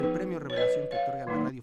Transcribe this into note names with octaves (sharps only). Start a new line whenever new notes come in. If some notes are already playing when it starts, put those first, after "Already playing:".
Already playing: F3 B3 D#4 G#4 B4
C#5
B4 D#5
C#5 F5
D#3 F#3 A#3 D#4